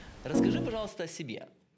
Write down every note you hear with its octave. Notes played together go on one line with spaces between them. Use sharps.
B2 F#3 A#3 C#4 E4